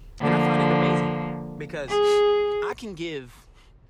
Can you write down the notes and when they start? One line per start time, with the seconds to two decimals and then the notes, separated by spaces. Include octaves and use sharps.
0.21 D3 F3 A#3
1.89 G#4